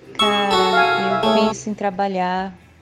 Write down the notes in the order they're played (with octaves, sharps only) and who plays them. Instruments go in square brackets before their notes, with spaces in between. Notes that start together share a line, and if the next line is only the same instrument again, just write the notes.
[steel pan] G#4 E6 [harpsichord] C#6
[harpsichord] F#4 A4
[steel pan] F5 G#5
E5
[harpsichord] A3 [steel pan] G#4 C#5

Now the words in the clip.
Cara, eu penso em trabalhar